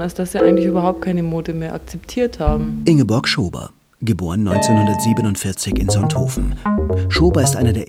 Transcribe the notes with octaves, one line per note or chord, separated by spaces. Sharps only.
E4 A4 B4 C5
D3 A3
C#3 G3 A3 D#5 A5
G#1
G#2
D#3
C3
G1
G#3
D#2
F#2
D2
G2
C#3
F2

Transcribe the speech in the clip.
als dass sie eigentlich überhaupt keine Mode mehr akzeptiert haben. Ingeborg Schober, geboren 1947 in Sonthofen. Schober ist eine der